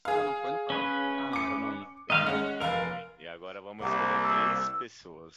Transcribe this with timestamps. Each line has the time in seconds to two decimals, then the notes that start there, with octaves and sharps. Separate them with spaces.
0.05 G#4 F5
0.70 C#4 B4
1.33 D6 C#7
2.10 G#2 D#3 D#5 F5 F6
2.26 G#3 C#4 F#5
2.60 F1 A#4 F5 F7
3.80 C2 A#3 F#5
4.23 E6